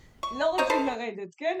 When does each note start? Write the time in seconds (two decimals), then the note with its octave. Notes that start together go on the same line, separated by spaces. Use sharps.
0.23 C#6
0.58 C5 C#5 D#5 A#5
0.70 A4 B4 C5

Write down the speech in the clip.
לא רוצים לרדת, כן?